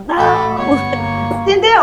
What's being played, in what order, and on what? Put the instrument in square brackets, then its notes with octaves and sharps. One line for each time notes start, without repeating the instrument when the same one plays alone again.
[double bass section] A1 A3 [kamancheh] A4 B5
[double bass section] G1 [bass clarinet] B3 [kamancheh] C#5
[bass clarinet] A#3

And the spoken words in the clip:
Não! Entendeu?